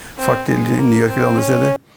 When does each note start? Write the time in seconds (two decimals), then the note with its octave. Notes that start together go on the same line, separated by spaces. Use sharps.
0.18 C4
0.48 G#3
0.78 A#3
1.07 C4
1.38 C#4